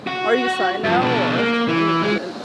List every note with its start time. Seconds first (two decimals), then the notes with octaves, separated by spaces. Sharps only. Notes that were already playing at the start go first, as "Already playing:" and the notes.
0.07 F#4
0.84 G2 F3
1.01 B2 D4
1.37 A#3
1.68 E3
2.03 G#3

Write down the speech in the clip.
are you signed now or independent?